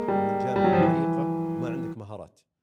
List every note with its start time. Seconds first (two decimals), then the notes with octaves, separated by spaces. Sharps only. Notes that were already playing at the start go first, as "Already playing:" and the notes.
Already playing: G#3 A#3
0.08 G3
0.56 G3
0.64 F#3
0.73 F3
0.81 E3